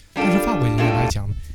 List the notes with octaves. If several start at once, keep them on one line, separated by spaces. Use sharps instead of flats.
G3 D4 F4 A4
A2 G3 F4 A4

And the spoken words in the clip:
但是法国音乐来讲呢，